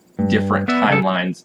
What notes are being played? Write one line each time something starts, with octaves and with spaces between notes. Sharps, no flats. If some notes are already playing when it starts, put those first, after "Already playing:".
G2
B3 B4 D5 E5
C#2 C#3 A4